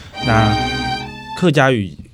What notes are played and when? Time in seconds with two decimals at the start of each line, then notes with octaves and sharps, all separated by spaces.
0.17 C2 B2 G#3 C4 D#4 G5
1.10 A5